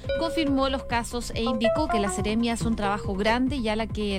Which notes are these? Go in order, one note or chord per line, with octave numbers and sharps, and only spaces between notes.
C#5
C4
E5
F4
F#4
F2
E7
E3
A#4
E2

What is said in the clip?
confirmó los casos e indicó que la Seremi hace un trabajo grande ya la que